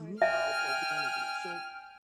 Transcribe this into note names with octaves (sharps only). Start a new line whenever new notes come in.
E5 G5 G#5 F6